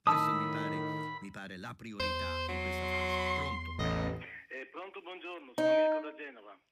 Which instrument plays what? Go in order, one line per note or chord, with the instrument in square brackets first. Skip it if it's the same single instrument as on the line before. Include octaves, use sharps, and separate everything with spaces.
[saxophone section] A2 D#3 [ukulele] A5 [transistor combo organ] B5 [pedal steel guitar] D#6 E6
[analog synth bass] E2 [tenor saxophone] C5
[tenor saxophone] F#3 [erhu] C6
[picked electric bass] A1 [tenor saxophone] D#5
[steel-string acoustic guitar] D#4